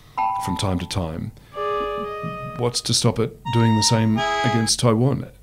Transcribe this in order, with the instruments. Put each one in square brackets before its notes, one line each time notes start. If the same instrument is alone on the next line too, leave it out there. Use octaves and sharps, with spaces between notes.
[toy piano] G5 A5 B5
[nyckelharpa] G#4 D5
D#5
[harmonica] A#5
E4 G#4